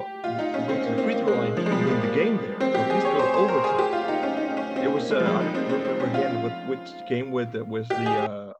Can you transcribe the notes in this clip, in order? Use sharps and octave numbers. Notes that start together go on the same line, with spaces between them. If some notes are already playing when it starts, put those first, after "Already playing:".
Already playing: G4
F4
D#4
C#4
C4
A#3
C4
A#3
G#3
F3
G#3
G3
A#3
A#3
C4
G4
G#4
C#5
C5
C5
A#4
G#4
G4
F4
D#4
C#4
D#4
C#4
C4
A#3
G#3
F3
G3
D#4
C4
C4
C4
C#4
F4
G4
G#4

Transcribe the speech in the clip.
the, the going to the free throw line. He can win the game there, or at least go to overtime. It was uh, I don't, don't remember again with which game with was the uh,